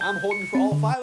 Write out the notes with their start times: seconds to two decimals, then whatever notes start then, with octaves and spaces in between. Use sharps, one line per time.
0.01 G6
0.31 C#7
0.55 C4
0.72 D3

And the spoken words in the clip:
I'm holding for all five